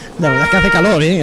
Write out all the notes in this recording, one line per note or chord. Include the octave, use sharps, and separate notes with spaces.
A#4